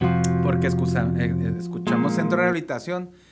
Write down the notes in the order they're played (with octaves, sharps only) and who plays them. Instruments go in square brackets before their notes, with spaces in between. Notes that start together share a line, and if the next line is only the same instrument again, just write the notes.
[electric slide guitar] F2 C3 [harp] F3 F#4
[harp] A#2 F3 [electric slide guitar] G#3